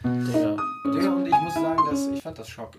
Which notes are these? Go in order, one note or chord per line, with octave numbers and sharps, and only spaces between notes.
B2
D#4
D#6
C#4
C#4
G#5
E4
C6
C#4